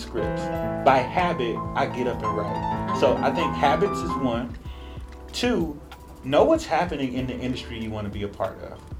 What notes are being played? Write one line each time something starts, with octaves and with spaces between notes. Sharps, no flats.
E3 C5
E3
E5
A2
A2 A#5
A5
E3 A#5
C6
E3
A2 C6
A2
A#5
E3
E3 C6
A2 A5
A#5
A5
A2 A#5
C6
C3 A#5
E2 A#5
A#5
E2 C6
E3 D6
C3 D6
E2 C6